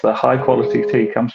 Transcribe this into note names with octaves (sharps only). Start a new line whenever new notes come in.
E3
G#2
C#3
F#2
G#2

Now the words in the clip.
the high quality tea comes